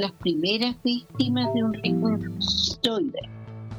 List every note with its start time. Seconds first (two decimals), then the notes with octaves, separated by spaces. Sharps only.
1.15 A2 C#3
1.44 G4 E5 A#5
1.84 F3 G3 B3 E4 G4
2.05 G#2
2.37 D#2 G3